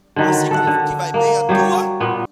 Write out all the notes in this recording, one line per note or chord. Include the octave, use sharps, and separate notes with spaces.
D3 D#3 F#3
A4 F#5
D3
A#3
F#3 G3 G4 C#5
A#2 B3